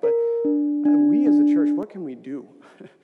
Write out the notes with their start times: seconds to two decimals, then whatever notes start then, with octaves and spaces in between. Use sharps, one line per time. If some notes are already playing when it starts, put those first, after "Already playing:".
0.03 A#4
0.45 D4
0.85 D4
1.27 D4